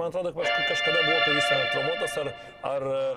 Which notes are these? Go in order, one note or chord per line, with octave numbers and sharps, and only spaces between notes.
D5 F5 F6 A6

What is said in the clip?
man atrodo, kažk- kažkada buvo, kad jis ten ar traumuotas, ar, ar,